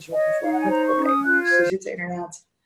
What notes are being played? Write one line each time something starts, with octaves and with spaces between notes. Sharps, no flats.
C#5 D#5
D#4 F5
F#5
G#5
C5 A#5
C#6
C#4
D#6
F4 F#6
G#6
C5